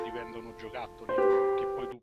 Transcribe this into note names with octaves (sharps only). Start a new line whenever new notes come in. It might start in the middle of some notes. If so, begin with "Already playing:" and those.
Already playing: F4 A4
C5
G4 B4